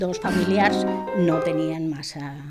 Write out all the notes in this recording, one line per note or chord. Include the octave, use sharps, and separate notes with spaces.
A4
G2 G#3 C#4 G6
G3 C4 D#4 F#4
A#5
C5
G4 C5 D#6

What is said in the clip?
dos familiars no tenien massa